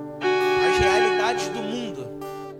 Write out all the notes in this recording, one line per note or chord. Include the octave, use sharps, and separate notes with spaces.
F#4 G#5